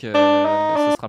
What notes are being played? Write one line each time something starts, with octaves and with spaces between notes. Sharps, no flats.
D4
D#4
D4